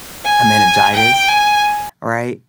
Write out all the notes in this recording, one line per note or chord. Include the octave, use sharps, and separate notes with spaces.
G#5
G5
G#5